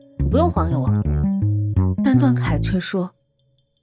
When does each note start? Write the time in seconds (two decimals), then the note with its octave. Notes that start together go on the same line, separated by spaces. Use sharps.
0.19 C#2
0.31 F2
0.56 E2
0.71 C3
0.87 G#2
1.05 D2
1.24 G3
1.42 G#2
1.76 F#2
1.98 G#3
2.14 B2
2.47 A1